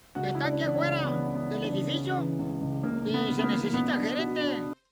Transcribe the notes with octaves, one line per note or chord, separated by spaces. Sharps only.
C#2 F#4
C#3 E4
D4
E3
D4
C#4
C#2
C#4
E3 B3
E3
B3
E3
D4
C#3
C#3 C#4
E3
C#2
C#2
C#3 A#3
C#2
B3
C#2
B3
A#3
E3
B2 B3
D4
F#4
D4